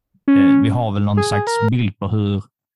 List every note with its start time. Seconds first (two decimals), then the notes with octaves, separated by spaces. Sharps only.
0.28 C#4
1.17 G#4
1.33 G#4
1.47 A#4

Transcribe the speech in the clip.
eh, vi har väl någon slags bild på hur